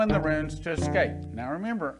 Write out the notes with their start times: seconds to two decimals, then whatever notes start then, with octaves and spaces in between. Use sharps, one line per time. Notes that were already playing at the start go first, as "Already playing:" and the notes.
0.09 F#1 D3 D#3
0.78 F2 D3